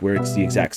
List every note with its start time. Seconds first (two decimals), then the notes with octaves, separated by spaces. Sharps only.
0.16 B2 G3 B3 E5